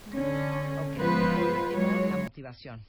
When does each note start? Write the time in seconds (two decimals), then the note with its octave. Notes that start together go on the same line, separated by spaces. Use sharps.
0.13 D3 C#4
0.96 F3 G#3 B3 F4 B4 C5
1.71 F#3 G#3 C#5